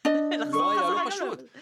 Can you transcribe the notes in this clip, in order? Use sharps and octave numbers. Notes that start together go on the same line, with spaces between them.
D4 D#5
C#6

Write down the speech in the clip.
לא היה לו פשוט.